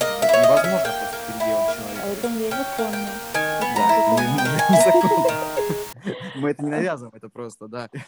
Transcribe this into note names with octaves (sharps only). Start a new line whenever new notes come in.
A#3 D#5
E5
E4 C#5
D#5
C#4
E5
A#3 G5
A#3
E4
A#3
C#4
A#3
C#4 G5
A#3
G5
A#3
D#3 G#5
B3
A#5
E4
B3 G#5
G5
D#3
G#5
E4
A#5
E4
D#3
G#3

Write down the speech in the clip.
Как бы это невозможно просто переделать человека. А это незаконно. Это да, незаконно. это не, незаконно. Мы это не навязываем, это просто, да,